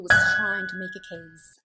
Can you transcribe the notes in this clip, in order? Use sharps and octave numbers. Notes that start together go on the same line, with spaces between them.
F#6 G#6